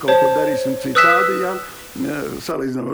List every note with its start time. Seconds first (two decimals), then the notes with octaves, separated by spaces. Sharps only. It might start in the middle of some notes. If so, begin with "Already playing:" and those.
0.08 C5 C#5 A5
0.95 B4 D#6 E6 F#6 B6 E7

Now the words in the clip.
kaut ko darīsim citādi, ja, salīdzinām